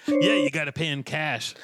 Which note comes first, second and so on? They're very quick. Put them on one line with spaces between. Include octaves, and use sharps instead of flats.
D4 C#5 C5